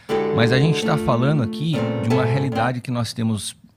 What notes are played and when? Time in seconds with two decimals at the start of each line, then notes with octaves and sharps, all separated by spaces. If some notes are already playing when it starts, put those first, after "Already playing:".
0.09 D3 G#3 E4 F#4 G4 A4
0.82 A3 F4
1.73 A#2 C#3 A3 B3 C4
2.10 G#2 B2 A4 E5 G#5 A5
2.52 D2 C4